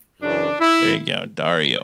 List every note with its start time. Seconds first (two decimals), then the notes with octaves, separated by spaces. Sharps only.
0.21 F#2 C#3 E3 D4
0.60 E4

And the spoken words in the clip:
there you go, Dario.